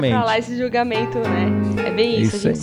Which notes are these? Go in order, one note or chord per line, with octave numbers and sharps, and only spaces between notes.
B1 F2
B2 G4 A5
G2 G#3 A#3 C4 D#4 F#4
A4 A#4 G#5